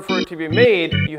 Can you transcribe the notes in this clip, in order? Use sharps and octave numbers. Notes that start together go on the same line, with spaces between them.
G3 B3 D#4 F#4 A#4
A#2 F#3 B3 E4
G2 D3 F#3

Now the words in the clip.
for it to be made, you